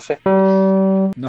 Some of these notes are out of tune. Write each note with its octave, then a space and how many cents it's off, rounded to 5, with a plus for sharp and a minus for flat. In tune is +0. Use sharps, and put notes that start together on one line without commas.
G3 -35